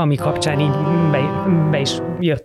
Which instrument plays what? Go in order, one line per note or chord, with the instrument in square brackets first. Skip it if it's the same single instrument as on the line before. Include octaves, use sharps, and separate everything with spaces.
[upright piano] G#1 [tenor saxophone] F3
[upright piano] G#1
[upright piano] G#1 [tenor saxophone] G3
[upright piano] G#1
[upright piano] E3 [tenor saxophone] G3
[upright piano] G#1
G#1
G#1
[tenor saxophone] G3 [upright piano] F#4
[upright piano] B2
[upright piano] B2 [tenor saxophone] E3
[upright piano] F#4